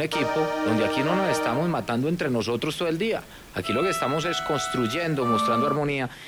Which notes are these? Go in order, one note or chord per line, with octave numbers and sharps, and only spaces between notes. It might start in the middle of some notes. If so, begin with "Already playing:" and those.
D#4 A#4 D5 D#5 G5
E5
E5 F#5
A3 D5